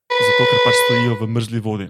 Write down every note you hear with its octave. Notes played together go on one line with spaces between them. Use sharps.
B4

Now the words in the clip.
zato ker pač stojijo v mrzli vodi.